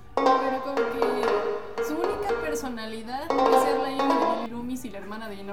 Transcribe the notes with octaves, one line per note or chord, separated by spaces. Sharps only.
C#4
C4
A#3
G#3
A#3
G#3
A#3
G#3
A#3
C#4
C4
A#3
C4
C#4
E4
F4